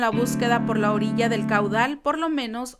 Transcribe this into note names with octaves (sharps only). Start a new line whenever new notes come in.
D3 F#3 A3 C4